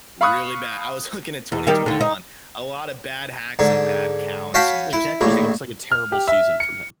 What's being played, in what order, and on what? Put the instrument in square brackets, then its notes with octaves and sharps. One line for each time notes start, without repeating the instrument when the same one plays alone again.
[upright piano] F5 B5 C#6 D#6 F#6
[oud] E2
D#3 G3 G4
D#2 D3
D#4
[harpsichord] G#2 D3
F#4 C#5 F5 G5 A5 B5
E4
A#1 A2
[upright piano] F6
G4
E5
C#7